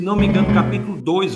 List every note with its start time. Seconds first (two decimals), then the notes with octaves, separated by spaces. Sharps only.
0.18 C#2 G3
0.29 G3
0.34 G#3
0.48 B2 G#3